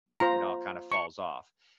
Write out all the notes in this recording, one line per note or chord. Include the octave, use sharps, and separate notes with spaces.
F4 C5 A#5
C#6